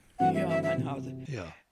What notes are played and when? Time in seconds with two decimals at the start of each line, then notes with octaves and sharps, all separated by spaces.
0.19 G2 E3 A3 C4 F#4 F#5
0.35 E5
0.49 E5
0.63 E5
0.77 C3